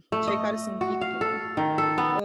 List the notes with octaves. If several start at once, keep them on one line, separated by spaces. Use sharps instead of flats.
A3
D#5
F#4
F5
A4
D#3
A4
B3